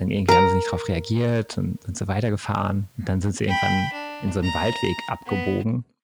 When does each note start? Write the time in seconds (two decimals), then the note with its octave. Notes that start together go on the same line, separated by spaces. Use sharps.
0.28 A#4 A#5
3.48 G5 B5
3.92 D4
4.43 A#5
5.26 B3